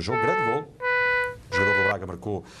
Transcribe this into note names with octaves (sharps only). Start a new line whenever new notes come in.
A4
B4
B4